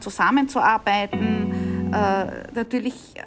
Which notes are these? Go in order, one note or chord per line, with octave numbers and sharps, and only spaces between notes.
F#2 G#3 B3 F#4 F#5